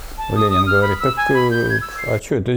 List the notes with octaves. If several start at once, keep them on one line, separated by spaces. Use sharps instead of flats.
A5
D#6
D#6
F6
B5
E6
G#5
B5
G6
G#6
E6
C7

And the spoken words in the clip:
Ленин говорит, так э, а что это?